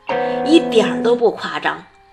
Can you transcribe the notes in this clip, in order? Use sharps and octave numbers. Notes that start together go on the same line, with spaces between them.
E2 G2 B3 C5 C#5 A#5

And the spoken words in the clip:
一点都不夸张，